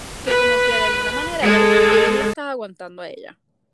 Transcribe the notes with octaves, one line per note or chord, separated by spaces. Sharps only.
B4
G#3 A4